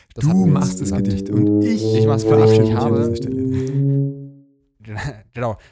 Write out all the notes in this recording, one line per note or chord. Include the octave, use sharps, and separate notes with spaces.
F#2
G2
G#2
A2
A2
A#2
C3
C#3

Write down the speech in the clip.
Das du machst das Gedicht und ich, ich mach's verabschiede mich habe, an dieser Stelle. genau.